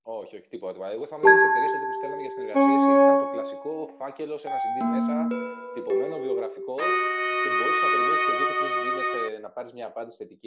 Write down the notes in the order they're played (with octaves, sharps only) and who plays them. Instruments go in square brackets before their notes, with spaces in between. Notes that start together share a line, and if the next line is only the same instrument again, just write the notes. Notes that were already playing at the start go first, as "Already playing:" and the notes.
[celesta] G4 A5 G#6
[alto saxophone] C#4
[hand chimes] G5
A#3
B4
G4
[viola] F#4 D#5